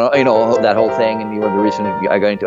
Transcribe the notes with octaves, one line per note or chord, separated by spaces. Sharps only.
G4 A#4
A4 C5
C5 E5
C5 E5
G4 A#4
G4 A#4
C5
A#4 D5
A#4 D5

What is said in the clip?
you know that whole thing, and you were the reason I got into.